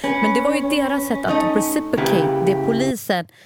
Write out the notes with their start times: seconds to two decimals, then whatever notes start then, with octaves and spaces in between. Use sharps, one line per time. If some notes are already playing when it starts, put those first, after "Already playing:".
0.04 C#4 B4
1.28 A3 D#4 D#5
1.98 C#3 A#3 E4 G4 B4